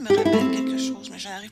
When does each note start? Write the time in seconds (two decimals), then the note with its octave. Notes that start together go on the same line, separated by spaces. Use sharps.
0.10 G4
0.18 A4
0.25 E4
0.33 A3
0.41 C4